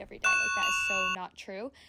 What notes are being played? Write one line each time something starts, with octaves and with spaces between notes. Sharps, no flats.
C#6 F#6 E7
F7